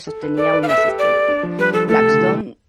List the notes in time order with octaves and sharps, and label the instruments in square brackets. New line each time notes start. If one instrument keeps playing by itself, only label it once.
[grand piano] A4
B4
[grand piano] A4 [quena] D5
[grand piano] B4
[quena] F5
[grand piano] B4 [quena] E5
[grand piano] A4
G4
[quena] D5
[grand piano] A4
D4
F3
[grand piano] G3 [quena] B4
[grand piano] F3 [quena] A4
[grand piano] A3 [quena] A4
[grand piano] C3
D3
E3